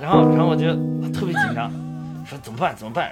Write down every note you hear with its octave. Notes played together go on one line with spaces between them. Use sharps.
D#3 B3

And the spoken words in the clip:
然后，然后我就特别紧张，说怎么办？怎么办？